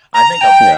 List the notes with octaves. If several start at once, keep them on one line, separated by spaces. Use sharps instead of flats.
A#5
G5